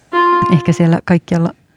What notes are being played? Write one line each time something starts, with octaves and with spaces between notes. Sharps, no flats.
F4